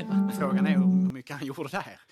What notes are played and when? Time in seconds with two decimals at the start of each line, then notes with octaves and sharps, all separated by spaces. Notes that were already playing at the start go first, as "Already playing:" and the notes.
Already playing: A3
0.09 G3
0.37 F#3